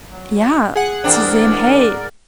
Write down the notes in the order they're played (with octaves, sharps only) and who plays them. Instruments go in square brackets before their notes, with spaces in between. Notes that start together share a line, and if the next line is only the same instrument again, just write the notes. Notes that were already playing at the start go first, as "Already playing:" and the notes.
[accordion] F#3
[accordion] A#2 [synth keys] G#4 F#5
[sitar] E2 C4 D4 [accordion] G#2 A#4 D5